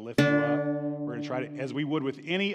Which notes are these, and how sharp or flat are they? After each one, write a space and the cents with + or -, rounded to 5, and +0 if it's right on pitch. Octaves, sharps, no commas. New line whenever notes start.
D3 +10 D4 -25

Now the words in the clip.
lift you up. We're going to try to, as we would with any